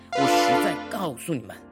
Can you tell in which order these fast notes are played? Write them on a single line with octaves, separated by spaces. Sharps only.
F5 B4 F4 A4 D4